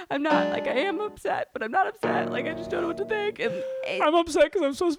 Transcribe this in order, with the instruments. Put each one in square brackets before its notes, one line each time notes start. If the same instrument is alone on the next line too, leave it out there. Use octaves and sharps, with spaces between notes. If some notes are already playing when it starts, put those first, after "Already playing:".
[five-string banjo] F#3 G#3 D4
[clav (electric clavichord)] A#2 D#3 F#3 [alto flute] E5
[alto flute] C5